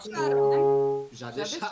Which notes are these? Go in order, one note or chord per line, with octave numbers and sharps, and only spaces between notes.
C#3 G#4